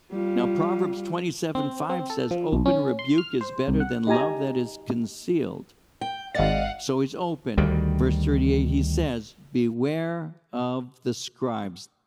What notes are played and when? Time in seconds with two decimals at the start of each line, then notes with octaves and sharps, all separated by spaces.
0.12 G3 F4
1.55 C4
1.90 C4
2.10 A4
2.31 F3
2.52 B1
2.66 C#4
2.99 C6
3.18 F6
3.41 C5
3.68 C2
3.80 F#5
4.07 D#4 G4 G#5 A#5
6.01 G5
6.35 G#1 D5 D#5 F5 F#5 A6
7.58 D2 D#3 G3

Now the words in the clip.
Now, Proverbs 27 5 says, Open rebuke is better than love that is concealed. So he's open. Verse 38, he says, Beware of the scribes,